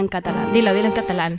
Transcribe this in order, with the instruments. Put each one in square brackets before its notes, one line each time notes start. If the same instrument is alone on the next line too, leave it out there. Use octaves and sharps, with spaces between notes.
[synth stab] F#3 G#3 A3 [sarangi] G4 [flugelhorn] A#4